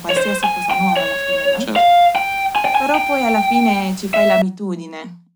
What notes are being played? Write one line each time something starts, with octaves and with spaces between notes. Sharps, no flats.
C#5
C5
G#5
G5
C#5
F5
G5
G#5
G5
G#5
G5
E5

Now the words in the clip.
qualsiasi cosa nuova alla fine, no? Certo. Però poi alla fine ci fai l'abitudine.